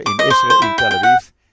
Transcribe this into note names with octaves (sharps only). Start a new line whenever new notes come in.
D6
D#5
C5
C5
E4
G5
G5
F#5